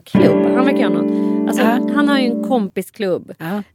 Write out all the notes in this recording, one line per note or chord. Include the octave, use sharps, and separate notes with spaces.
G3 A3 D4 E4 G4 C#5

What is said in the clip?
klubb? Han verkar ha någon, alltså, Ja. han har ju en kompisklubb Ja.